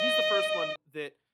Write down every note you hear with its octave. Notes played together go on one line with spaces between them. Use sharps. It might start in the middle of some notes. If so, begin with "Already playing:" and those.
Already playing: D#5